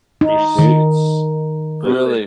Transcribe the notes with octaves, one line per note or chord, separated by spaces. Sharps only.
D#4
D#3